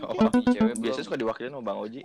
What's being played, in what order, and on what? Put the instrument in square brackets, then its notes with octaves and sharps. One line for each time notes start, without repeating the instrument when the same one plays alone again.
[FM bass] A3
B3
B3
A3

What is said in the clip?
Oh, udah punya cewek belum? biasanya suka diwakilin sama Bang Oji.